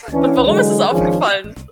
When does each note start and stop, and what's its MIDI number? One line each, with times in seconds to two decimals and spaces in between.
0.12 0.43 52
0.12 0.43 61
0.12 0.43 62
0.45 0.83 50
0.45 0.83 52
0.45 0.83 54
0.45 0.83 56
0.90 1.18 32
0.90 1.18 51
0.90 1.18 53
0.90 1.18 61
0.90 1.18 62
0.90 1.18 68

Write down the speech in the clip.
Und warum ist es aufgefallen?